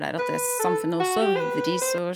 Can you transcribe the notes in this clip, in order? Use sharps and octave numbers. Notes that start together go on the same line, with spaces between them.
B4
A4
F#4
G4
C5
B4
C5